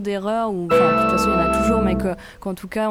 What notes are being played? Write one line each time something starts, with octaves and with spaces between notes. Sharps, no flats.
C2 A3 B4 E6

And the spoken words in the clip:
d'erreurs ou enfin de toute façon il y en a toujours mais qu'en tout cas